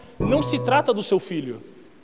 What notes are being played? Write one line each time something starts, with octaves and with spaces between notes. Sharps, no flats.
B2
C3
B2